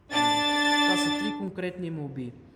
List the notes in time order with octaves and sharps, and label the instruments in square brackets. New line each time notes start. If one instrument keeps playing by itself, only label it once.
[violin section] D4 A6